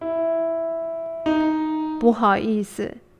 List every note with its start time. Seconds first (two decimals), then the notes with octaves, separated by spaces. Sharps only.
0.01 E4
1.26 D#4